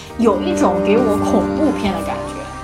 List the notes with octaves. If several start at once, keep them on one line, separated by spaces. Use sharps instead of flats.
G2 D4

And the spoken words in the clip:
有一种给我恐怖片的感觉。